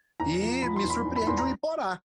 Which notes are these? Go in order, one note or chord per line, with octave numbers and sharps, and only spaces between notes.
E2 A#5
F3
F3 B5
C6
E2
B5
E2
B5
E2 C6
A#5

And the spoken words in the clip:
E me surpreende o Iporá